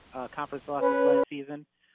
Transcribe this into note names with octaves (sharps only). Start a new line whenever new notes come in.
C#4 B4